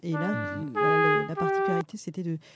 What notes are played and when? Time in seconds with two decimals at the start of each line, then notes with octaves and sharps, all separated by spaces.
0.14 D4
0.76 G#4
1.38 G4